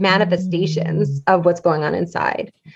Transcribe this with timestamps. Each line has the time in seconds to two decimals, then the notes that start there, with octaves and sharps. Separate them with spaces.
0.10 F3
0.38 F#3
0.51 E3
0.64 D#3
0.77 E3
0.91 D#3
1.05 C#3